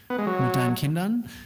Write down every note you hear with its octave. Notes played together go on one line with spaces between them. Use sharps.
B3
G#3
F#3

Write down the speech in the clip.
mit deinen Kindern,